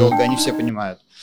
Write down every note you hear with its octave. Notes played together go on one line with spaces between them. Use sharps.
D4 G5
C6
D#4
D5
D#4